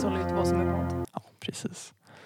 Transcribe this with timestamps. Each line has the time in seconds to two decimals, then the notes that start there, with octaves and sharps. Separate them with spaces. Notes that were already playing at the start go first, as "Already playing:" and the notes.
Already playing: F2 F3
0.35 F2 C3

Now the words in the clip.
sålla ut vad som är vad. Ja, precis.